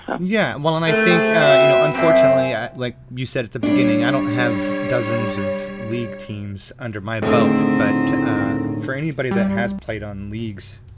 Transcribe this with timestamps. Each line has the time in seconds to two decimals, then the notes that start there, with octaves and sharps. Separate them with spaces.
0.88 A3 C4 A#4
1.10 G#4 C5 G5
1.41 C4 F#4 E5
1.59 B3
1.94 F#2 C4 E5
3.63 G3 D4 C#5
7.22 A2 D3 D#3 G#3 C4
9.31 G3